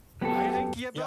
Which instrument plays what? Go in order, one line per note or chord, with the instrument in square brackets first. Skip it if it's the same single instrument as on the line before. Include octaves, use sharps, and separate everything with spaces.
[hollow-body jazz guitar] F#3 B3 F#4 A4 [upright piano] G4
[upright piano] G4
G4